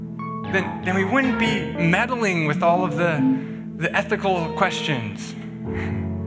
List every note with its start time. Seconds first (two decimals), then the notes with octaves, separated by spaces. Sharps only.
0.19 C#6
0.44 G2 G#5
0.83 G#2
1.23 D1 D2 A#4 G#6
1.43 C3 D#3 G6 B6
1.75 D4
2.35 F3
2.48 F#3
2.61 C5
2.74 D4
2.88 B4
3.02 D3
3.16 C4
4.35 A#4